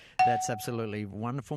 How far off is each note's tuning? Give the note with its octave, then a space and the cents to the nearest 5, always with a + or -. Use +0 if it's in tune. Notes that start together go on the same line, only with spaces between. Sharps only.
F#5 +15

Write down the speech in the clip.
that's absolutely wonderful.